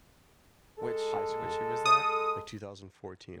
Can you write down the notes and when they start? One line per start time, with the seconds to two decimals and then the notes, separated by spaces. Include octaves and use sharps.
0.80 G#3 A4
1.86 D#6